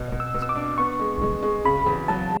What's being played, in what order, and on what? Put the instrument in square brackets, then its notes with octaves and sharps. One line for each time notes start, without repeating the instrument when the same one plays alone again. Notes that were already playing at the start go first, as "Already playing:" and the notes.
Already playing: [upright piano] B2
B2
[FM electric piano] E6
[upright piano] B2
[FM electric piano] E6
D6
[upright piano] D4
[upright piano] B3 [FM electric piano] C#6
[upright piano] G#3
G#3
G#3
[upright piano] C#3 [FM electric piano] B5
[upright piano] E2
[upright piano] F#3 [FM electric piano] A5